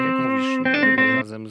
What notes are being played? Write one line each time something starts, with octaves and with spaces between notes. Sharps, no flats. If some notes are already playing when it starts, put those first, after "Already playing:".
Already playing: C4
C4
D4
C4
C4